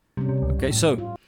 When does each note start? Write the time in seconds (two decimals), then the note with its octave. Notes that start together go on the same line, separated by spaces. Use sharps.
0.17 C3 G3 C#4
0.29 C3
0.42 C#2
0.59 F#2
0.71 A2
0.98 F4